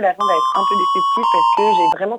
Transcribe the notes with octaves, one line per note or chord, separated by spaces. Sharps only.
C6 D6
B5 C#6
A#5 C6
A5 B5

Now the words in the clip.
la fin va être un peu déceptive parce que j'ai vraiment